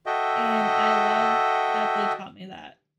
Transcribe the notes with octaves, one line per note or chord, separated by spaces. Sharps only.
F#4 A4 D#5 E5 G5